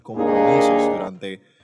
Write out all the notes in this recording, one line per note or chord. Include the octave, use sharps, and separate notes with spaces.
D#2 A#3 D4 D#4 G#4